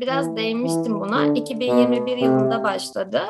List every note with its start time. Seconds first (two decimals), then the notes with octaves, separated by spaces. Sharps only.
0.10 E3
0.64 E3
1.15 D3
1.68 B2
2.21 C3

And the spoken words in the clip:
biraz değinmiştim buna. 2021 yılında başladı